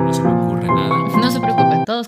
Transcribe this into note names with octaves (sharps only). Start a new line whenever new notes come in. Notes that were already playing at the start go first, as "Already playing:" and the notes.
Already playing: C3 E3 A#5
A#2 F3
C3 E3 C6
C#6
A#2 F3 C6
G5
C3 E3 G5